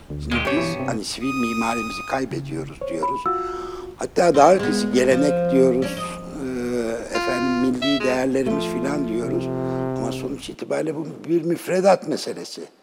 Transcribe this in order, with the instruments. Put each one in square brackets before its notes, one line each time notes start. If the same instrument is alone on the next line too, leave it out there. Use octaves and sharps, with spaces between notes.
[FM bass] D2
[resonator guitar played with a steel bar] A#2 [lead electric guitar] G#3 G4
[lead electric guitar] G2 B2 [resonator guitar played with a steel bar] G4 C#5
[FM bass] E3
C3
[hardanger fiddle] D#6
[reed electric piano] C#3
[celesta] C5 [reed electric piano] C#5
[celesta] B5
[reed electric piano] F4 F#4 [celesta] E6
[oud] E3 C4
G#3 B3
F3
C#4 D4
D#5
[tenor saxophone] F4
E5
G#3
[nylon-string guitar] F3 A3
[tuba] C3